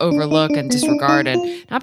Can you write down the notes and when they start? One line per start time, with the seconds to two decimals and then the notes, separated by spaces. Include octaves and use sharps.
0.11 D4
0.31 D#4
0.50 D4
0.70 B3
0.83 D#4
0.89 D4
1.08 D#4
1.34 F4